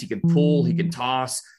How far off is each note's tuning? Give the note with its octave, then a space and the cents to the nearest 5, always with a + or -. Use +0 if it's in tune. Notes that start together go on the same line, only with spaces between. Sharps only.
E3 +30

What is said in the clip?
He can pull, he can toss.